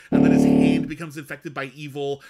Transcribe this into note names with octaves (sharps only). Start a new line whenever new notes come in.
D1